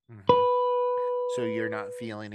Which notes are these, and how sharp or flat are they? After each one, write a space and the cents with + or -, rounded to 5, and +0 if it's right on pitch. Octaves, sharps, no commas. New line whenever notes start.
B4 +0